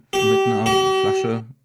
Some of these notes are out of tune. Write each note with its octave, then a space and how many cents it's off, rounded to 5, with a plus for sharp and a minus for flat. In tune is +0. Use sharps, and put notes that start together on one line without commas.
G4 -20
G4 -45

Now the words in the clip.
mit einer Flasche